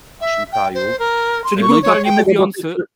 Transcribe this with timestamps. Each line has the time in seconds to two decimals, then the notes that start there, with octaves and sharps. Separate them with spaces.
0.21 E5
0.52 G5
0.75 C5
0.99 A#4
1.44 C6
1.62 C#6
1.83 C#5
2.05 G5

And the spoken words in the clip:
w naszym kraju. Czyli No i brutalnie mówiąc,